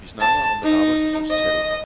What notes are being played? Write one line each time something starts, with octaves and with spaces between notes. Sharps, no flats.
A5
D#4
D#5